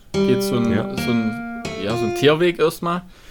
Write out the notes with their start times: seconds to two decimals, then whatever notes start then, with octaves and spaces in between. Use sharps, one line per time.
0.14 G3
0.97 A#3
1.65 A3
1.89 F4